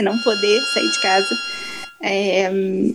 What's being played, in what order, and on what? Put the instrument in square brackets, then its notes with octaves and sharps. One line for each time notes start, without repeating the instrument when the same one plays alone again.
[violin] F6 G#6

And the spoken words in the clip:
não poder sair de casa. É,